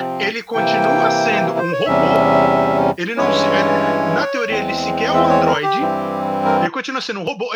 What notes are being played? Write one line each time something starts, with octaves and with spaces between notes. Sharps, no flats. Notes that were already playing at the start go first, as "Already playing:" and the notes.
Already playing: C3 F3 C4
C3 E3 A#3 E4 G5
C5
C#5
E2 C3 G3 C#4 E5
G2 E3 G#3 C#4 E4 C#5
E2 E3 G#3 C4
E5
C#5
A#4
G4
G2 E3 G3 C4 E4
A#4